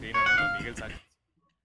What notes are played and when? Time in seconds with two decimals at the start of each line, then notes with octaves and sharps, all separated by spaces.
0.14 C#5
0.26 F#5
0.38 F5